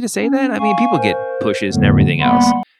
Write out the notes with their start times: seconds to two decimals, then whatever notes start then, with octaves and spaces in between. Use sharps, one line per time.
0.21 C#4
0.59 F5 G#5 C#6
0.96 A#4 C5
1.71 F2 A2 D3 F#3 A3 B3
2.20 G3 A#3 B3 F#5 B5 C6